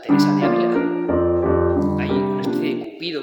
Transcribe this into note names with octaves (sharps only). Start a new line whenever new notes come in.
D3 G3 D4
F3 A#3 F4 D5
F3 D4 A#4
F2 F3 C4 A#4 D5
F2 F3 C4 G4 D5
F2 D3 G3
C3 G3 D4 G4 A#4
C3 F3 A#3 D4 G4